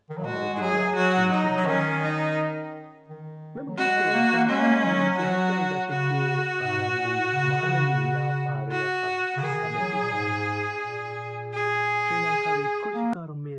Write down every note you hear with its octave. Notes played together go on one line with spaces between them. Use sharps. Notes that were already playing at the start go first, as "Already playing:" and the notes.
D#3
F#3
G#3 F#4
G#3
F#3 G#4
F#3 F#4
D#4
F#3
D#3 C#4
D#4
D#3
D#3
F#3
G#3 F#4
G#3
A#3
A#3
G#3 C#4
A#3
G#3
F#3
F#3 F#4
C#3 F#4
G#2
A#2
C#3
D#3
C#3
F#4
C#3
D#3 G#4
F#3
A#2
G#2
A#2
G#4
A#3